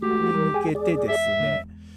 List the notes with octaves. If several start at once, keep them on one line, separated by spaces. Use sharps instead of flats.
A3 F#4 G4
G3 A#4
G#4 G5 G#5
G#4 D5
E5
D3